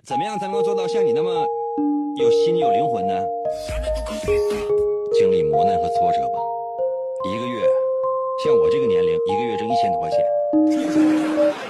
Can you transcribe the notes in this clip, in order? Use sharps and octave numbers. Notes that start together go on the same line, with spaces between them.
G#5
A#4
A#4
G#5
D4
A#4
F5
F5
D#5
D#5
G#4
G#4
A#4
F5
F5
A#5
C5
C6
C5
C6
A#4
A#4
G#5
F5
D5
D#4
D#4
D5